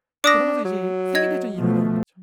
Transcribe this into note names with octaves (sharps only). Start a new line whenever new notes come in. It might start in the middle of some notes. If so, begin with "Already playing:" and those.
D4 D6 D#6 A#6
F#3
D#5 G#6
B2 F3 A3